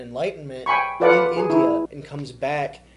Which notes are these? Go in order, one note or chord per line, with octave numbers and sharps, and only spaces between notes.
G5 G#5 B5 C#6
F4 A4 B4 D5 F5 F#5
G#4
E4